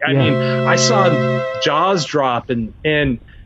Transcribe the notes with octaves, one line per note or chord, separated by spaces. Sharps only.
C3 A3 F#4 C5 E5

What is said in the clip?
I Yeah. mean, I saw jaws drop and, and,